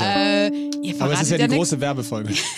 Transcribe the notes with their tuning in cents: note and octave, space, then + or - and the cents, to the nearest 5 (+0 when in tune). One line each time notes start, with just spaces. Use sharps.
D4 -20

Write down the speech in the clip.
Äh, Aber es ist ja verratet die nix. große Werbefolge.